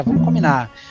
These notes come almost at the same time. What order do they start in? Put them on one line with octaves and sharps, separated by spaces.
A#3 C#4 E3 B3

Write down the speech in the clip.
Vamos combinar.